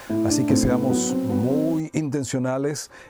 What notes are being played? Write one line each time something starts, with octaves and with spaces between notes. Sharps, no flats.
A2 E4
D4
A2 C4
B3
F#3 B3
C4
F#3 B3
C4